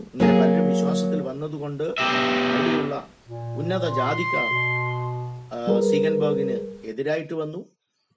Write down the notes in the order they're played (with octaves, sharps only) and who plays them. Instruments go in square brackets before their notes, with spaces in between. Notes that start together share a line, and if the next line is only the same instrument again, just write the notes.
[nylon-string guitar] F#3 A#3 G#4
[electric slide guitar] B3 G4 E5
[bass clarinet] A#2
[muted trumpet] C6
[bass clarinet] B2
[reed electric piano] G3 G#4 A#4 B4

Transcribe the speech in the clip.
ഇങ്ങനെ പലരും വിശ്വാസത്തിൽ വന്നതുകൊണ്ട് അവിടെയുള്ള ഉന്നത ജാതിക്കാർ സീഗൻബാഗിന് എതിരായിട്ട് വന്നു.